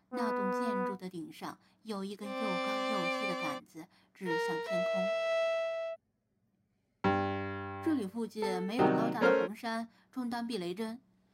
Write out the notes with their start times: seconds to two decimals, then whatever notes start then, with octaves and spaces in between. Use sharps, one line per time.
0.14 B3
2.27 C4 D5
4.27 A#4
4.69 E5
7.04 G2
8.42 A4
8.79 C3 D#3 F#3 G3
9.21 A3 C#4 A#4 C5 F6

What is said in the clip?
那栋建筑的顶上有一根又高又细的杆子，指向天空。这里附近没有高大的红山充当避雷针，